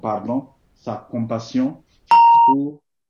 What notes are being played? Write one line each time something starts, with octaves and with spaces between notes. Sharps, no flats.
A#5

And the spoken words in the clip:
pardon, sa compassion, pour